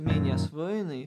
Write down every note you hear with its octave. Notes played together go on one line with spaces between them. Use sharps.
F#2 A#2 D#3